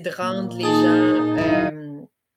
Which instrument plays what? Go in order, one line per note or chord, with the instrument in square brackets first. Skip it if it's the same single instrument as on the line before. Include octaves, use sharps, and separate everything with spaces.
[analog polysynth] A#2 A#3
[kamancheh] D#4 [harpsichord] G#4 A5
[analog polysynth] F#3 F5 D#7 [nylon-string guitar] D#4 E4